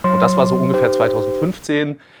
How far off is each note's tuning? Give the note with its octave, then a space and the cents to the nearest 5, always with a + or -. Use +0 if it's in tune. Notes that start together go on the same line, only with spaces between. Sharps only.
F#3 +0 C#5 -40 C6 +0
D#4 -30 G4 +0 C5 -25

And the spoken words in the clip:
Und das war so ungefähr 2015.